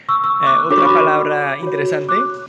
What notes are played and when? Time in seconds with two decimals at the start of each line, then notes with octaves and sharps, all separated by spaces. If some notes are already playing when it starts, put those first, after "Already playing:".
0.09 C#6 E6
0.24 C#6 E6
0.46 D6 F#6
0.70 D4 F#4 A4 C#5 D6
0.78 C#6
0.85 B5 D6
1.63 F#4 C#5
2.09 D6 F#6